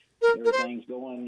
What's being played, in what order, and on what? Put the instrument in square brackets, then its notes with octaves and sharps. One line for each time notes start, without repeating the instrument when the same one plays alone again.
[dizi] A#4
A#4
C5